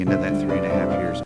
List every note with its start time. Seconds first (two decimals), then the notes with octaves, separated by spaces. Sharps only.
0.07 D2 C5 E5
0.28 D3 G3
0.48 F1 B4 D5
0.70 F2 D3 G3 C5 E5
0.90 B1 D5 F5